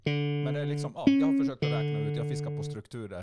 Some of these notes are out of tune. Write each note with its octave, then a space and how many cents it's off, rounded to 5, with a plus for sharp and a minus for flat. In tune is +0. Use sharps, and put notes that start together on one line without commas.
D3 -15
C#4 -15
D3 +0